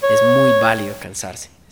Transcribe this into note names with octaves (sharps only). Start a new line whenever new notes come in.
C#5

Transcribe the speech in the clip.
Es muy válido cansarse,